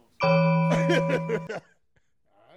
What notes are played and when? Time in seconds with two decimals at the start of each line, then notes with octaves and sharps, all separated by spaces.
0.20 E3 C#5 B5 D6 D7